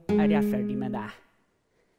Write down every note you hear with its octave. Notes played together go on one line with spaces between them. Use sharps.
G#3